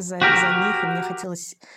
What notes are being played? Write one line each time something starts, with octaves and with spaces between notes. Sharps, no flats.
F#4 G4 A#4